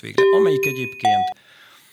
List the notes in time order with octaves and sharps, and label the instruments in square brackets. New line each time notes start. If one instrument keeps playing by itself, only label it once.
[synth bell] G4
D#7
F#5